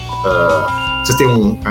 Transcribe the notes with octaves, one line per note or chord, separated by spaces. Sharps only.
B5
F6
B5
B5
B5 F7
B5
B5